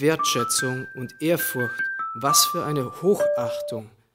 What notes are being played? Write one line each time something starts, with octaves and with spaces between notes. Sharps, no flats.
D6
E6
G6
G6
G6
G6
E6
D6
D5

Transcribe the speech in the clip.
Wertschätzung und Ehrfurcht, was für eine Hochachtung